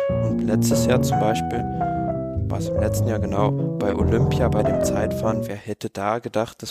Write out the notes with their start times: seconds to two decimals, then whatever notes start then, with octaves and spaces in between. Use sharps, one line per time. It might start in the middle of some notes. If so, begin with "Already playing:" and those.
Already playing: C#5
0.09 A#1
0.29 A#2
0.50 A#2
0.71 E1 C#5
0.91 C#3
1.12 E3 F#5
1.32 E2
1.53 C2 F#5
1.74 E3
1.81 F5
1.94 C2
2.08 E5
2.15 C3
2.36 G#1
2.56 E3
2.66 C5
2.76 G#1 C#5
2.97 G#2
3.18 F#1
3.38 C#3
3.59 E3
3.79 E2
4.00 F1
4.20 D3
4.41 F1
4.62 F2 E5
4.73 D#5
4.82 C2 D5
5.03 C2 D#5
5.23 A#2 C#5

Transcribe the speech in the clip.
Und letztes Jahr zum Beispiel, was im letzten Jahr genau, bei Olympia, bei dem Zeitfahren, wer hätte da gedacht, dass